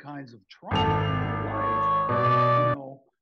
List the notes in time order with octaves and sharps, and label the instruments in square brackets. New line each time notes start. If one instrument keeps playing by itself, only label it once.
[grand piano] G#1 A4 F7
[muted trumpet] C#5
[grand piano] B2 [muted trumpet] D5